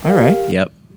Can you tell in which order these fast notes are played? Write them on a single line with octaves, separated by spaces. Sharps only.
A#4 F5 G4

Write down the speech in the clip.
All right. Yep.